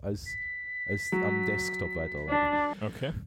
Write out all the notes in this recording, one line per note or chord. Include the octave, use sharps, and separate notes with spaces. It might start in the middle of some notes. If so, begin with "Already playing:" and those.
B6
F#3
D4